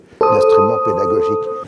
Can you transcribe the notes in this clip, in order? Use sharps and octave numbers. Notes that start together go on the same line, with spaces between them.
A4 C5 D#6